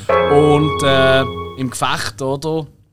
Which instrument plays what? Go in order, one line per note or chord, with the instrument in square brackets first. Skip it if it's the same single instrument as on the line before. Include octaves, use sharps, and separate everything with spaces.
[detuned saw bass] F2 [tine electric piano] G#4 A#4 [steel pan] C5 C#5 E5 [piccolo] C#6